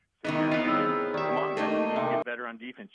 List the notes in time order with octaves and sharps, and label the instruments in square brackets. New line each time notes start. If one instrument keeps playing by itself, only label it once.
[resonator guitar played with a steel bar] D#3 E3 D#4 [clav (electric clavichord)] B3 [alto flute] E4
[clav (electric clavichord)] B3 F4 [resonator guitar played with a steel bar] C4
[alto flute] G#4 [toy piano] C#5 B5 E6
[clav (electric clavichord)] D#3 E5 [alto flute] G4 [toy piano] D5 G5
[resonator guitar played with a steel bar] A3 A#3 D#4 [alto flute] A5
[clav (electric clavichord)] C3 [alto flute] A#4 [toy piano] E5 G5 G#5